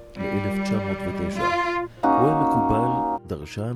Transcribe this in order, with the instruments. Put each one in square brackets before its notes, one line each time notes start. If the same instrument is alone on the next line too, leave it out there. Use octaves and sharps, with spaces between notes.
[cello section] G3
F4
[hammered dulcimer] A#3 C#4 D#4 F#4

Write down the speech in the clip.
ל-1909. הוא היה מקובל, דרשן,